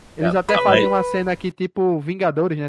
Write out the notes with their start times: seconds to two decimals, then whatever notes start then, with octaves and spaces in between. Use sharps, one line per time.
0.49 B4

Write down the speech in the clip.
Eles É, até tá, fazem mas- uma cena aqui, tipo Vingadores, né?